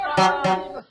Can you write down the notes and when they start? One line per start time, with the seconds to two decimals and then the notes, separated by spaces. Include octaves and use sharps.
0.17 F#3
0.44 F#3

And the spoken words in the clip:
tranquilo.